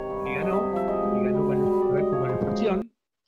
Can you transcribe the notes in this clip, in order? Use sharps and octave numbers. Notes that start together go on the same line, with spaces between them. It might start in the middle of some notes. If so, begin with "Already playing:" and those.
Already playing: C3 D#3 C#5
G2
D3
C3 D#5
C3 E5
F3 E5
G#3 D#5
B2
G#3
G3
B2
G3
G#2 D5
G#2 D#5
F3 C#5
G#3 C5
F#2
C#3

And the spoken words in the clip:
que ganó, que ganó con el, barco con el Porción,